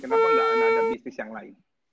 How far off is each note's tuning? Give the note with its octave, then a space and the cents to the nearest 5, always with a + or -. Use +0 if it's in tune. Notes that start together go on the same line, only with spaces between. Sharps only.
A4 +45